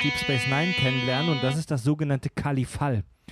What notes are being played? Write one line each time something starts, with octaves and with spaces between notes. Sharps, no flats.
B3